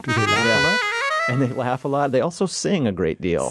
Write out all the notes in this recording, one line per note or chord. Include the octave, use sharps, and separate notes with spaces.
D#4
G4
G#4
A#4
B4
G#4
A#4
C#5
D#5
E5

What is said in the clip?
Do they laugh Yeah. a lot? And they laugh a lot. They also sing a great deal.